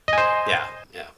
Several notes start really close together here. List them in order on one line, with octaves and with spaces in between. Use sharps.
D#5 G#5 C5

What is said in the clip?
Yeah. Yeah. Yeah.